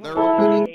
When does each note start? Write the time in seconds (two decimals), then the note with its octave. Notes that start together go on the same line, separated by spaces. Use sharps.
0.17 E4 A4
0.38 G#3